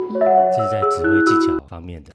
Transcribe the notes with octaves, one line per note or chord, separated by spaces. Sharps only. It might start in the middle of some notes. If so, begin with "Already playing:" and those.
Already playing: F#4
C#5
E5
F#5
C#5
C#5 E6
G#4 E6
E4 F#6
F#4 E6